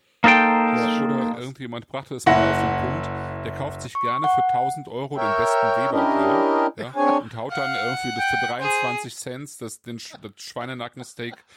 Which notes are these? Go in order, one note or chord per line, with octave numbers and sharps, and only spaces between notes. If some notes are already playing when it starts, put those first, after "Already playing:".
A#3 D#4 A4 C5 G5
F#1 E4 F#5 A#6
C#6
F#5
A#4 C#5 E5 G5
C#4 D4 E4 G4 A#4 D#5
C4 D4 G#4 C#5 G#5
F5 F#5
G5
G#4 C5